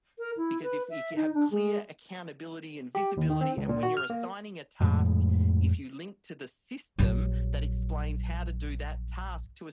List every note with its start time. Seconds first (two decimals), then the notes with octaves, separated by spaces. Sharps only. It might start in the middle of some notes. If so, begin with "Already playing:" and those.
0.19 A#4
0.37 E4
0.63 B4
0.90 E5
1.16 D#4
1.34 D4
1.51 G#3
2.95 G4
3.17 D#2
3.30 D#3
3.41 C4
3.57 C#2
3.69 A#2
3.83 F#4
3.97 F6
4.10 A#3
4.80 F2 A2 F3 G#3
6.99 A#1 F#3